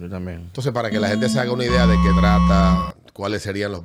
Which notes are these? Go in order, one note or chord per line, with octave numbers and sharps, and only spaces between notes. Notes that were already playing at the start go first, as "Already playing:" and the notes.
A3
C2 F3 C#6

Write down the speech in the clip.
yo también. Entonces, para que la gente se haga una idea de qué trata, cuáles serían los